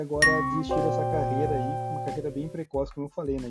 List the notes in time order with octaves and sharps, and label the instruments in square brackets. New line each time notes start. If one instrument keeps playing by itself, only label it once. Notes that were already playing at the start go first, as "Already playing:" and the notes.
[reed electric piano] C2 [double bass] C4 [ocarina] C#6 [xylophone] A#6
[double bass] A#2 [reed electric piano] F#4 C5 D5 [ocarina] G5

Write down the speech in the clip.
agora desistir dessa carreira aí, uma carreira bem precoce, como eu falei, né?